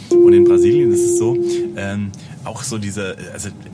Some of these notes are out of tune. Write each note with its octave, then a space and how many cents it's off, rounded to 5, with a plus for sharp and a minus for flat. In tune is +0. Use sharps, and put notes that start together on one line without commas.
F4 -5